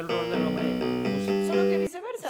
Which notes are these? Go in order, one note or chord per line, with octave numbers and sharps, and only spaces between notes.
A#2
B1
B1
B1
G2
G2
G2